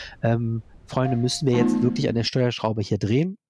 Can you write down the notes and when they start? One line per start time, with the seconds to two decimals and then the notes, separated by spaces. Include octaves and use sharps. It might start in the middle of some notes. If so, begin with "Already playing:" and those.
1.05 F5
1.53 E3 F3 A3 B3 D#4 F4